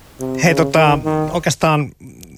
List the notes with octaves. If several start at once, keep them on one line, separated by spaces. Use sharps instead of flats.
C3
C#3
D#3
D#3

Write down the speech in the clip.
Hei tota, oikeastaan